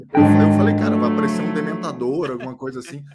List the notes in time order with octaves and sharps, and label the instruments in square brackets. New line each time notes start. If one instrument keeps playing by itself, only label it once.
[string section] G#2 D#3 F#3 [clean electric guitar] D4 G5
[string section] F3 F#3 A3